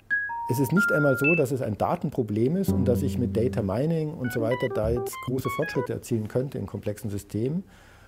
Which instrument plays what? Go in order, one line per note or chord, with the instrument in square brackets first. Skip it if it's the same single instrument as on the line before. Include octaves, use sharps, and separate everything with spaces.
[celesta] G#6
A#5
F6
E7
[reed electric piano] F#2 G3
[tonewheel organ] F#5
D4
B5
G4
D2
G4
C6
C3
C#6
G#5
B4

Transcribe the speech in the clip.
es ist nicht einmal so, dass es ein Datenproblem ist und dass ich mit Data Mining und so weiter da jetzt große Fortschritte erzielen könnte in komplexen Systemen.